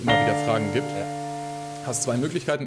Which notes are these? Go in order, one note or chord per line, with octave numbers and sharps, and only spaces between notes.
D3 D5 F5 A#5 A#6 G7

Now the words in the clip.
immer wieder Fragen gibt. Ja. Hast zwei Möglichkeiten.